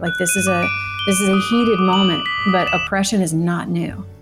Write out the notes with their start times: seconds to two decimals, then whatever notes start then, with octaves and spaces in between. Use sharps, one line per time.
0.06 F#6
0.29 D#7
0.47 D6
0.63 D7
0.99 G7
1.33 D#6
1.53 D6
1.79 D6
1.93 F#7
2.26 B6
2.49 D#6
2.67 E7